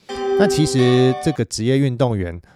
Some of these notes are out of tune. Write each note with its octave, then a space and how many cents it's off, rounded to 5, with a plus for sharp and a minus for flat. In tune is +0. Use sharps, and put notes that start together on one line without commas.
C4 -35 G4 +0
D5 +25 F#5 +0 C#6 +0